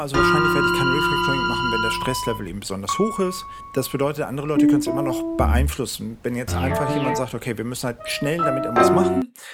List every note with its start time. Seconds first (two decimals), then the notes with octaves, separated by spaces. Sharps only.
0.14 G#1 F3 B5 F6
2.89 C#6
4.56 D4
4.87 E4
5.40 D2
6.48 F2 F5
6.69 A3 D5
6.88 D3
7.03 A3
8.00 D#5
8.39 D#4 E5 E6
8.76 F#2 C4 F4 F#4 D#5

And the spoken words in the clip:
Also wahrscheinlich werde ich kein Refactoring machen, wenn der Stresslevel eben besonders hoch ist. Das bedeutet, andere Leute können es immer noch beeinflussen. Wenn jetzt einfach jemand sagt, okay, wir müssen halt schnell damit irgendwas machen,